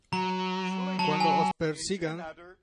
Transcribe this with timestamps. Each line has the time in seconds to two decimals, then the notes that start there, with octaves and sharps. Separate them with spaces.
0.13 F#3 A#5
0.99 F#3 A5
1.20 G#5